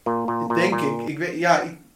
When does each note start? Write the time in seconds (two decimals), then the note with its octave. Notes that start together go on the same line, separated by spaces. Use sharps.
0.06 A#2 A#3
0.28 A#2
0.50 A#2
0.72 A#2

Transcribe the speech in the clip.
Denk ik. ik weet, ja, ik,